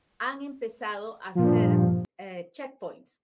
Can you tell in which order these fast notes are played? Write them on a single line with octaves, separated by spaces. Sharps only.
F3 A#2 G2